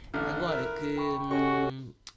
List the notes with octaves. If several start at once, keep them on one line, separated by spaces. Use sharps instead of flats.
A1 D3 F6 F#6
E4 A#4
G5 B5 C#6
C#4 F#4 G4 A4 D#5 C#6